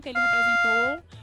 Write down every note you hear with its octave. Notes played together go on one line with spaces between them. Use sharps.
F5